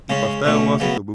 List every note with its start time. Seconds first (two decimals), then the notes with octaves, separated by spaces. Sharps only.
0.10 C#3 G#3 C#4
0.45 B2 A3 C#4
0.80 C#3 F#3 B3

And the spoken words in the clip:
и поставил вас, чтобы